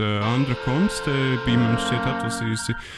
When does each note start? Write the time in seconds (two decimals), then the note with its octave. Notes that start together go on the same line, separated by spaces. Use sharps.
0.22 A4 B4 C5 C6
0.57 A#5 F6 G6
1.48 F#2 A#3